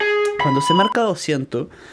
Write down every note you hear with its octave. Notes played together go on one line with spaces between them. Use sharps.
G#4
B5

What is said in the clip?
Cuando se marca 200,